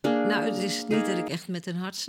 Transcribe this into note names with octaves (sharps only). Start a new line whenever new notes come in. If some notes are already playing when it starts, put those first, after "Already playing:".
A#3 D4 G#4
A#3 D#4 G#4